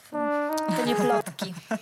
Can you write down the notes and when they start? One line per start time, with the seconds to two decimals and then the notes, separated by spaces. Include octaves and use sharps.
0.14 D4
0.49 D#4
0.86 G#4